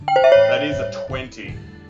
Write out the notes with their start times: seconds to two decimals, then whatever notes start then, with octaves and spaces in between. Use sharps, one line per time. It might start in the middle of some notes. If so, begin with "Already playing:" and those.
0.08 G5
0.16 C5
0.24 E5
0.32 C#5